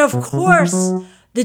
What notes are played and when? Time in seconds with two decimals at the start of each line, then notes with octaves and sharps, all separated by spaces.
0.13 B2
0.33 C#3
0.46 F3
0.59 F3
0.72 F#3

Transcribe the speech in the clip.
of course, the